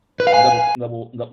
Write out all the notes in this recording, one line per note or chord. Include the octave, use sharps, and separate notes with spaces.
B4
F5
G#5